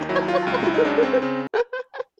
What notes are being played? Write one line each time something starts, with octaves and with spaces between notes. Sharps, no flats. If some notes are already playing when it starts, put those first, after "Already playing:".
Already playing: D#2 D#3
F#3 E4
F4
C#2 F4
E4
D#4
C#3 D4
C4
C#3 C4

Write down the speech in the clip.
哈哈哈哈